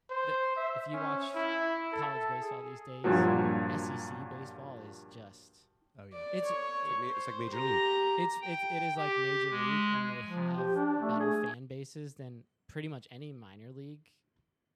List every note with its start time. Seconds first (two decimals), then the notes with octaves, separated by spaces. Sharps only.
0.10 C5
0.57 E5
0.93 C#4
1.35 E4
1.93 A4
2.41 G#4
3.04 G2 A#2 F3 F#3
6.13 D5
6.44 C#5
7.07 C5
7.51 G4 A#5
8.42 G5
8.97 G4
9.50 G#3
10.24 F3
10.57 G4
10.76 D4
11.02 A3
11.20 G#4